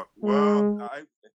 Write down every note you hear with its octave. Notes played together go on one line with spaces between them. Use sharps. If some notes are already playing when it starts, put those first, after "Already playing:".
G#3